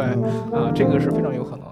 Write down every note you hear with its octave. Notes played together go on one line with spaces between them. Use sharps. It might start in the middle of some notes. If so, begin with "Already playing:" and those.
Already playing: A#2 G3
A3
E2 D3 G3 A#3
C4
A3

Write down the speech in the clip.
嗯。啊，这个是非常有可能。